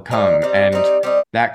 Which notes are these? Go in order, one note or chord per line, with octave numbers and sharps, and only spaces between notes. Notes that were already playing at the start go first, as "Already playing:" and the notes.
G3 C4 D#4
G3 C4 D#4
G3 C4 D#4
G3 C4 D#4